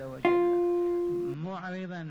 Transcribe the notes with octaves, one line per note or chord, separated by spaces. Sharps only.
F4